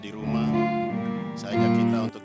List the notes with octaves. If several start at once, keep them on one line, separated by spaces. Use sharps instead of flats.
D2 D3 A3
F4
A#2 G3 A#3
A#2 G3 A#3 F4